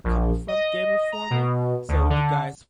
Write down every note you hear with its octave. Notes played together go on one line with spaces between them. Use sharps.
A#1
D#5
A#5
B2
D2
D3